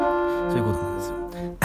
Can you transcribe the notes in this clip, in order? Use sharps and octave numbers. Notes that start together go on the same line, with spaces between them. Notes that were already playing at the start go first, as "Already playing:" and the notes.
Already playing: D4 F4
F3
G2
F3